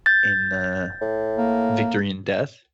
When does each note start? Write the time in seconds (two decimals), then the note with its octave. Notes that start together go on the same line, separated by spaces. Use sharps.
0.06 G6 A6
1.01 A2
1.38 A#3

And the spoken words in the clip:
in uh, Victory and Death.